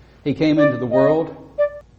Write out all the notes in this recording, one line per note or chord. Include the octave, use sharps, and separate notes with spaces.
D5
D#5
D5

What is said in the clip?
He came into the world